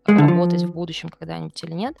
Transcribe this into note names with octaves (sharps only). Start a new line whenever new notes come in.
G#3
D3
F3